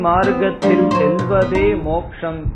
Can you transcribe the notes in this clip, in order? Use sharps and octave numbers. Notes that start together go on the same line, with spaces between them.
B3 C4
D2 F3 G3
F#3 C5
B2
B3
D#4